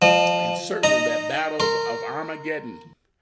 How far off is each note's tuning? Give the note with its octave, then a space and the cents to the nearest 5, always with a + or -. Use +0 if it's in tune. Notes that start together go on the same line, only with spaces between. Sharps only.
F3 +0 D#5 -35
D#4 -25 D#5 +0 A#5 -10
A#4 -20 C6 +0